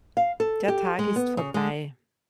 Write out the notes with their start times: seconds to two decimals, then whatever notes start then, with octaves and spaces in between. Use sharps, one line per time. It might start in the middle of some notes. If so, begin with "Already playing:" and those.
0.17 F5
0.40 A4
0.68 G4
0.99 G#3
1.16 B3
1.37 C#3
1.54 G#3